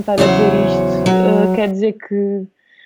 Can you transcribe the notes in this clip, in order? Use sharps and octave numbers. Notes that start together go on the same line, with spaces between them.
E2 C#3 F#3 C5 C#5
F#3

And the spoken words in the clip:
estar a dizer isto, uh, quer dizer que,